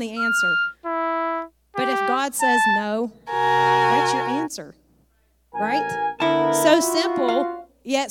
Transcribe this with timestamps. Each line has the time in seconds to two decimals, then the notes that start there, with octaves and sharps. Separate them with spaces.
0.19 F6
0.86 E4
1.76 G4
2.41 A5
3.29 C3 F#4 A#4 G#5
5.54 A1 A#4 G#5
6.20 D3 B3 E4 A#4 A5
6.79 F4 F#4
7.29 F5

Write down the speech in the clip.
the answer. But if God says no, that's your answer, right? So simple, yet